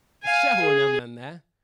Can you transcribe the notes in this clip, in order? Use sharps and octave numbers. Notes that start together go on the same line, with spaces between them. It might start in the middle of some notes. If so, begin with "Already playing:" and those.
F5 G#5
G#4